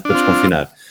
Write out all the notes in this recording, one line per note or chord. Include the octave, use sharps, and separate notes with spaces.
C4 D4 F4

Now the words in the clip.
para desconfinar.